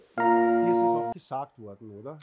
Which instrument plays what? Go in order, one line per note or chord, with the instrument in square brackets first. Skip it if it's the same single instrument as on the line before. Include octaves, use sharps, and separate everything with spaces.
[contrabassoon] A#2 [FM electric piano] F5 A#5